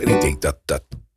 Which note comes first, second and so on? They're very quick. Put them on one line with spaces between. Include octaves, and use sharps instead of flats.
D4 B4 F#4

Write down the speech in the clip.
En ik denk dat, dat